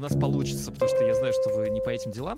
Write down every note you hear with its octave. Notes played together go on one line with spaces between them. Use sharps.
C#2
C5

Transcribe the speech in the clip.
нас получится, потому что я знаю, что вы не по этим делам,